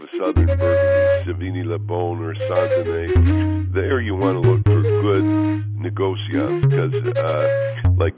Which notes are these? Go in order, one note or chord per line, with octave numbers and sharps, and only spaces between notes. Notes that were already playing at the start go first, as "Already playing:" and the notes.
F4
D#4
F2 D#4
C#5
F#2 C#5
G#2
C5
C#5
C5
F#2 G#4
F2
F#4
F2
C#4
F#2 D#4
A#2 C#4
C3
A#2 F#4
G#2
G#2 G#4
A#4
G#4
D#4
C#4
D#4
D#3 F4
C#3
G#4
C3
A#2 G#4
F#4
C#5
C#5
C#5
F#2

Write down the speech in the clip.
a Southern Burgundy, Savigny-lès-Beaune or Santenay? There you want to look for good negociants because, uh, like